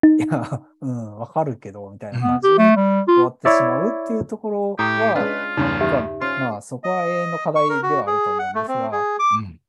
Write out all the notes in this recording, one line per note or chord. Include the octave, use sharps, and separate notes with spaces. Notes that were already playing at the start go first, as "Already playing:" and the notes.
D#4
B3
G4
A3
G3
F4
E4 C#5 D5 E5
A2 G4 A#5 D#6
G#3 C#4 D4 F4 B4
E2 G2 C#3 C#4 D#4 C6
G4 E5
C#4 F4 C5 C6
D#5
C#6
A#4
F#4
G#4
F#5
A3
C4
G#4
D6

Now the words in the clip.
いや、 うん、わかるけど、みたいな感じに終わってしまうっていうところは、やっぱ、まあ、そこは永遠の課題ではあると思うんですが、うん。